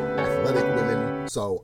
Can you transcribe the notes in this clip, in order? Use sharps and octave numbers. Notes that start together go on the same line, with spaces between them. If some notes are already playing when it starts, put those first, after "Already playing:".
Already playing: D2 C#3 B3 G4 A4 B4
B3 A4 C#5
C#3
G4 B4
D2
C#4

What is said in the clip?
athletic women. So